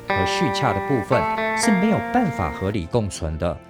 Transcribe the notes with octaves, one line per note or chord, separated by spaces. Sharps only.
G3
A3
A3
A#3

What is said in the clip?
和续洽的部分是没有办法合理共存的。